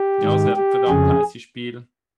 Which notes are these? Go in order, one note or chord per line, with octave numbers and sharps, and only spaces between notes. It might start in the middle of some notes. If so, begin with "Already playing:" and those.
Already playing: G4
G#2 D#3
G4
F2 C#3 G#4